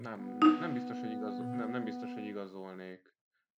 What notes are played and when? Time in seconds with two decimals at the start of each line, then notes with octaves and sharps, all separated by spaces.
0.18 B3
0.42 D#4